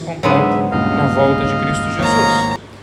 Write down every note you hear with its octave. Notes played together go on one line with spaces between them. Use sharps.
G#2 F#3 G#3 B3 D4 E5 D#7
C#2 G2 A#2 D#5 F5
G#1 A#3 C#5 A#5